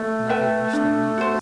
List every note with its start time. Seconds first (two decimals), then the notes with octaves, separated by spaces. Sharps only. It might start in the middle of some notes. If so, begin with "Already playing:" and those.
Already playing: A3
0.29 B4 E5 G5
0.73 D4
1.18 F#4 C5